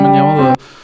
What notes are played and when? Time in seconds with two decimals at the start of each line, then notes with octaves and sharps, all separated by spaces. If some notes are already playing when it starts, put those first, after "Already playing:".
Already playing: G3
0.39 C4